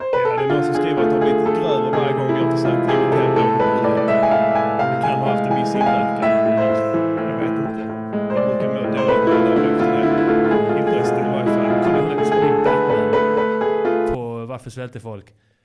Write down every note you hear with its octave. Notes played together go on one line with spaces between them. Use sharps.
C5
B4
A4
G#4
D3 F4
D3 G#4
A3 F4
A3 G#4
A3 A4
A3 A4
C3 G#4
C3
E4
E3
G#3 F4
C3 G#4
C3 A4
A2 A4
G#3 B4
A2 D5
D5
G#3 E5
G#5
A2 F5
A2 G#5
C3 F5
G#3 G#5
G#3 F5
E3 G#5
G#3
G#5
F5
G#3
A2 E5
A2
C5
A2
E3
A2
A2
A2
A2
G#3
C5
G#3 D5
G#3
A2
C5
A3 B4
E4
A3 F4
D3 E4
D3 F4
D3 E4
F4
E4
A3 F4
F4
G#3 G#4
F4
G#3
G#4
B2
F4
G#3
G#3 E4
G#4
B2 F4
F4
D3 G#4
A3 G#4
G#4
D3 A4
A3 B4
A3 B4
A3 B4
A3 B4
A3 G#4
A3 F4